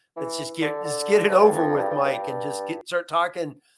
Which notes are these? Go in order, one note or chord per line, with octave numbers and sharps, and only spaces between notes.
E3
D3
D3
G2
F2
G2
G2
G2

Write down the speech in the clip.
Let's just get, just get it over with, Mike, and just get, start talking